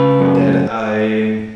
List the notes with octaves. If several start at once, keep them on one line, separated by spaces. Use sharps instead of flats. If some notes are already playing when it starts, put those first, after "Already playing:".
Already playing: C#3 B4
F#2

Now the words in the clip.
that I